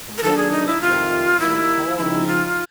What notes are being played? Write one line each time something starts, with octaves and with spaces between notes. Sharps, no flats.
A#4
D#3 F#3 A#3 D4 A4
G#4
D#4
E4
F2 C3 D#3 F4
D#3 G3 A#3 D#4 E4
C#3 F3 G#3 C4 D#4 E4
F4